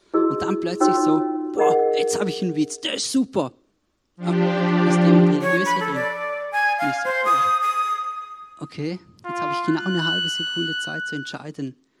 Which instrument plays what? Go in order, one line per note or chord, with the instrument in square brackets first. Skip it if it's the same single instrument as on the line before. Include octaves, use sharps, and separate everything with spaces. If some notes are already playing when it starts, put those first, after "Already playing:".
[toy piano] E4 F#4 G#4 D#5 E6
D#4 F4 F#4 C#5 G5 E6
G#4 A#4 D#5 F#5
[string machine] F3 D4 G4
[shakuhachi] C#5
B5
A4
D5
G#5
F5
C5
D#6
D#6
[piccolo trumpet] F4
F#6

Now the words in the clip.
Und dann plötzlich so, boah, jetzt habe ich einen Witz, der ist super. Ah, ist jemand religiös hier drin? Und ich so, oh, okay, jetzt habe ich genau eine halbe Sekunde Zeit zu entscheiden